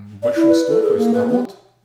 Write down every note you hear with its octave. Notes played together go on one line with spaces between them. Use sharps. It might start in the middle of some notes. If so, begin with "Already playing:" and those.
D5
E4
B4
A4
G#4
A#3
B4
B3